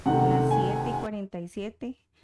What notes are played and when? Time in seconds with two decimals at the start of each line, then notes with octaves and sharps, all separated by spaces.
0.06 C3 D#3 A3 F#5
0.51 G#5